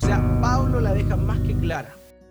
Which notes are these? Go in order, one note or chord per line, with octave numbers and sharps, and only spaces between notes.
G1 D#2 B2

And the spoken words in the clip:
sea, Pablo la deja más que clara.